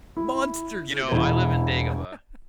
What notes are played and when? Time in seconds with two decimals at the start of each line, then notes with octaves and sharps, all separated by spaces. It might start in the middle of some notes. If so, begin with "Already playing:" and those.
0.17 E4
1.12 E1 E4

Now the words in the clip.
monsters you know. I live in Dagobah,